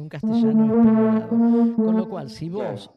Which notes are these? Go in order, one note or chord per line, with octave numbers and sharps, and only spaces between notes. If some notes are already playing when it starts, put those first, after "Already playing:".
A3
A#3
A3
A3
A#3
A3
A#3
A3